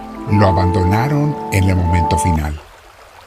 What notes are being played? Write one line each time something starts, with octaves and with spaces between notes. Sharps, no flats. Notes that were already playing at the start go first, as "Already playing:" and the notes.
Already playing: C3 A3 G4
E4
A4
E3 A3 G4
A4
G2
D3 F#3
G2 A4
G4